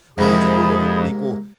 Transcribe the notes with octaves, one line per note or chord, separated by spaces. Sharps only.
F2 G#2 C3 A#3 G#4 B5 D#6